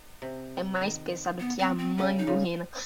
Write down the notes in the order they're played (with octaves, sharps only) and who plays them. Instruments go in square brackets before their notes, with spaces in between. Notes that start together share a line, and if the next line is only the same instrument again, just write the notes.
[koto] C3
D#3
[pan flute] B3
C4
C4
[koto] C#3 [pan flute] C#4
[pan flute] D#4
[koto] C#3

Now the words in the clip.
É mais pesado que a mãe do Renan.